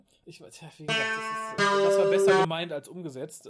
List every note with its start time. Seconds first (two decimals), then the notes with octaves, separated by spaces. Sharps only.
0.88 A3
1.58 G3
2.28 F#3